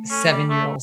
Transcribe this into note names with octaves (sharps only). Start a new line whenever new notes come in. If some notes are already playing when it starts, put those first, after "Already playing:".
Already playing: A3
C#4 A4
G3
A4
A3